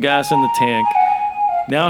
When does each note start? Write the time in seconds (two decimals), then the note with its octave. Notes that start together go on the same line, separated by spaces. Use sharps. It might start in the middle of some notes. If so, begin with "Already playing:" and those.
0.09 G#5
0.31 A#5
0.73 A#5
0.84 G#5
0.94 F#5
1.05 G#5
1.48 F5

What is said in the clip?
gas in the tank. Now